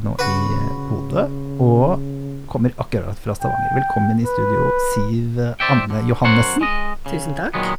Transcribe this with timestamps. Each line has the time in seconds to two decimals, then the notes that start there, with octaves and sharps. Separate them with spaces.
0.19 C#3 F#4 B4
3.41 G5
4.25 B4
5.60 C5 D5 E5 G5
5.90 D3
6.24 F#2 A#4 C5 C#5 F#5
6.61 G#3 D#5
7.06 C#3
7.54 A#2 D#3 F#3 G#3 B3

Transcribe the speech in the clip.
nå i Bodø. Og kommer akkurat fra Stavanger. Velkommen i studio, Siv Anne Johannessen. Tusen takk.